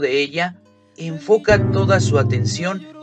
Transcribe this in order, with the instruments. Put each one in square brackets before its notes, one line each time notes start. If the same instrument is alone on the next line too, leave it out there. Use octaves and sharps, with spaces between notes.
[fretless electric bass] G#2 B2 G3